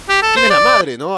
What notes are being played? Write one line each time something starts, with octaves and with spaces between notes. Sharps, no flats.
G4
A4
C5
D5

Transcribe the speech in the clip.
¿quién es la madre, no?